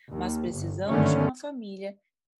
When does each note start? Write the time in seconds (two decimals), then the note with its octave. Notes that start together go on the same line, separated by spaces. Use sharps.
0.12 D#2
0.51 G1
0.86 F#1 G2 D3 D#3 A3 C#4